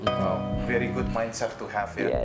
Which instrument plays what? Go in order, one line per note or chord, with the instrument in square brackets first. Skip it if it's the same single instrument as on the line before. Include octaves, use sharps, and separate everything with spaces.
[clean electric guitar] C2 G2 B3 D#5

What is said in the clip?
Wow, very good mindset to have ya.